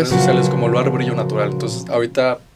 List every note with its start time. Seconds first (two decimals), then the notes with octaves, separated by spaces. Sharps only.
0.10 A#2 C#3 F3 F#3 B3 F#4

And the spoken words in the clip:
En redes sociales como Luar Brillo Natural. Entonces, ahorita